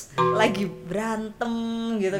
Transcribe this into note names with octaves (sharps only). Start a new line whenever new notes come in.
E3 F#4 A#5 C6 D6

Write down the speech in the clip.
Hmm. lagi berantem gitu